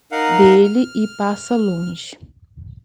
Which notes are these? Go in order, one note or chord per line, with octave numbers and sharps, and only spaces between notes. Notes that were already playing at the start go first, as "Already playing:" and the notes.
D#4 A#4 F5 F#5
F6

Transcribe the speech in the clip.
dele e passa longe.